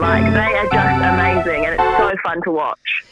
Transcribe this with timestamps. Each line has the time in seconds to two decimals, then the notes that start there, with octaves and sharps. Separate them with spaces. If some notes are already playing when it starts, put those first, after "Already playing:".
0.01 F#2 C3 A3 E5 A6 D#7
0.46 C5
0.70 F#2 C3 F#5 A5 E6 D7
1.36 E5
1.78 F#4 A4 C5 F#5 A5 C6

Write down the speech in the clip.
Like they are just amazing, and it's so fun to watch.